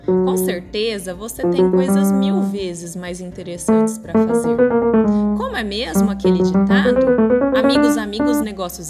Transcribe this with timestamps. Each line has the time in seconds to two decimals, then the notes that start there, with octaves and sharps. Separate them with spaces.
0.08 F#3
1.43 F3
1.58 F#3
1.73 F#3
1.88 G3
3.68 A3
4.14 A3
4.29 A#3
4.44 A#3
4.59 B3
4.70 A#3
4.82 A#3
4.93 A3
5.04 G#3
5.95 G3
6.24 F#3
6.40 F#3
6.54 G3
6.70 G3
6.85 B3
6.96 C4
7.07 B3
7.18 A3
7.30 B3
7.41 C#4
7.52 C4
7.64 C#4
7.75 D4
8.19 D4